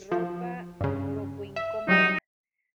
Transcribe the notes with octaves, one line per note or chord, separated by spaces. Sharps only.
F3
G2 C#3
E5
F#3 G3 D#4